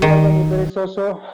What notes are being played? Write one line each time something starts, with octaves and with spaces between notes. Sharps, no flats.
D#3